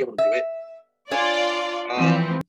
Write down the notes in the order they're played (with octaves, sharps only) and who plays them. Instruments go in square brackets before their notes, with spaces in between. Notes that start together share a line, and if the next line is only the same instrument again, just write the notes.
[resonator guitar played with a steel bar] E5
[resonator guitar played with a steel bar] D4 C#5 G#5 [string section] F4 D5
[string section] E3 F3 C4